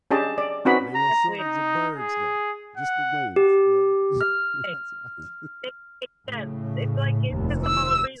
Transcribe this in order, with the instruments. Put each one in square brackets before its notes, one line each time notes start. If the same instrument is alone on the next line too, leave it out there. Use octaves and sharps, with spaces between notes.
[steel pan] C#4 D4 G4 G#4 D#5 A5
D5
C4 C#4 D#4 F#4 B4 B5
[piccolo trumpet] A#5
D#4
G#4
F#5
[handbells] G4
F6
[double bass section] A2 C#3
F1 D#2
[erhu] E6